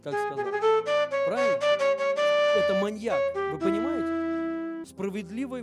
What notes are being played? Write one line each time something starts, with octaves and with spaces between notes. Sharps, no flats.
G#4
G#4
G4
G#4
A4
D5
C#5
C#5
D5
C#5
C#5
D5
C#5
G4
E4